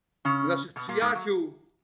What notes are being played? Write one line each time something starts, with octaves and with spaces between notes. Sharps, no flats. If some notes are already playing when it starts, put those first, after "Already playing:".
C#3 C#4
B2 B3
A#2 A#3
G#2 G#3
F#3